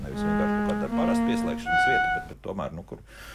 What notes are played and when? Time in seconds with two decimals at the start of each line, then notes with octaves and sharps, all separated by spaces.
0.15 G#3
0.89 A#3
1.67 F#5